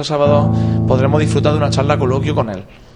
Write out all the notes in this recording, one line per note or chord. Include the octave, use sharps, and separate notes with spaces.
E2 A2